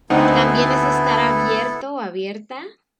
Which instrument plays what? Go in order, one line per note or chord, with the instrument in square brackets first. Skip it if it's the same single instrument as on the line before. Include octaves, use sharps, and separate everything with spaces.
[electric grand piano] D2 F#5 [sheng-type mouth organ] B3 E4 A4 [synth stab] C4 D#4